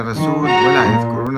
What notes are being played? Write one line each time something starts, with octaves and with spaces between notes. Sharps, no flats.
D#3
F#4 A#5
A#2